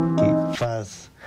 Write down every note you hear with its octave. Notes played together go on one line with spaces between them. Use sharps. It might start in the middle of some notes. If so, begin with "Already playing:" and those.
Already playing: E3 C4
D#4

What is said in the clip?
que faz